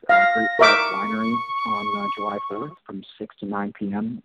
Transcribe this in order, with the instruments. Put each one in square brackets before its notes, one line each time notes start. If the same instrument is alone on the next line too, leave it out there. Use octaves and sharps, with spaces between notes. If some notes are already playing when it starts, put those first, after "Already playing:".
[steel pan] F5 [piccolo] A#6
[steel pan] A#4 E5 D6 [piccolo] C#6